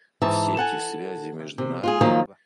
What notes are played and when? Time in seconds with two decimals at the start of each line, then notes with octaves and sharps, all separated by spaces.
0.22 G#2 E3 E5 A5
0.57 A4 F#5 G#5
1.58 C3
1.83 F4 F#4 G#4
2.01 D#3 F3 F#3 A#3 F4